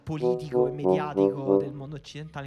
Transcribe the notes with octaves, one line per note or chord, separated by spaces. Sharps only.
B2
B2
F#2
G2
G2